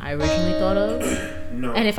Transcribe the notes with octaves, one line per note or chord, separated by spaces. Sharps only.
C#4 D#4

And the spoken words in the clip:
I originally thought of. No. And if